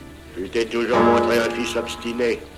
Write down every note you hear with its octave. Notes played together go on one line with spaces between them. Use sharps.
F#2 A#2 G#3 D4 D6